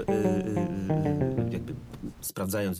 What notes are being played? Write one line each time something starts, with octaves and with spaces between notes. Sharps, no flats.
G3
F#3
F3
D#3
D3
C3
A#2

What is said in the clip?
y, y, y, jakby sprawdzając